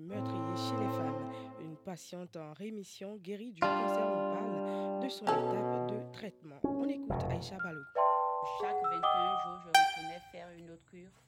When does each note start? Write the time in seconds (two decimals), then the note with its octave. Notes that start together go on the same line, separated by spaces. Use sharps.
0.10 A2 C4
3.62 G3 D4 F4
5.27 B2 C#4 A4
6.64 C#4
7.09 F1 F2 G#2 B2
7.59 F6
7.95 B4 D5 E5 G5 A5 C6
8.60 G#4 F#5
8.84 E6
9.03 D#5 F#5 G5 D6 D#6 G7
9.74 G5